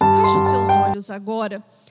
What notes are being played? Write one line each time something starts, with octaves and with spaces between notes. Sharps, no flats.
G2 A5
C6
G2
A5
G5